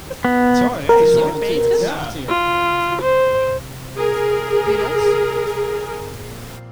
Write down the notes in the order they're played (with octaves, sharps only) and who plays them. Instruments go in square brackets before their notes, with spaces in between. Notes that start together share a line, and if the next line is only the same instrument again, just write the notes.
[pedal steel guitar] B3
[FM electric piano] A#4
[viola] F4
C5
[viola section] G#4 A#4